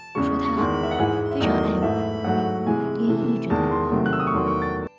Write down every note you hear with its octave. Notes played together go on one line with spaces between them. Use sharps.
E2 C#3 G#3 C#6
C#6
E2 D#3 G#3 C6
E5
F#5
G#2 E3 G#3 G#5
E5
E2 D#3 F#3 A3 D#5
G#2 E3 A3 E5
G#2 F#3 A3 F#5
C3 E3 G#3 G#5
C3 E3 A3
E2 D#3 G#3 A5
C6
C3 D#3 F#3 A3
F#6
E6
D#6
C#6
E2 D#3 F#3 A3 C6
C#6
A6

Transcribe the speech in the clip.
说他非常爱我，愿意一直等我。